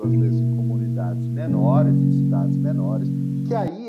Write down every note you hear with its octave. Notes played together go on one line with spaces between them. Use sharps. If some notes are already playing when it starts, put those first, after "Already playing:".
B2 A#3 E4
C#3 F#3 A#3 C#4